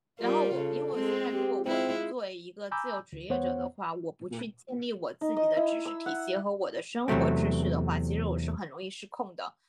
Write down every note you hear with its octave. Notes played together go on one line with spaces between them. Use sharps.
G3 F4 A#4
C#3 A4
G#3 C4
G4
G#3 C4 E4 F4
G#5 A#5 B5 D6 E6 G6
D2
E2 B3 C5 C#5 F#5
D#4
D#5
E4
E6
F#5
E2 C3 F#3 A3 C4